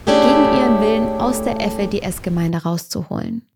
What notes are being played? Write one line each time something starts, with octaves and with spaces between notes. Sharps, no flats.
A3 C#4 D4 E4 G4 G#4